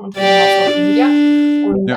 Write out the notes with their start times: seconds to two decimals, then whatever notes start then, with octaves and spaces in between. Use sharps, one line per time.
0.17 G4 D5
0.71 D4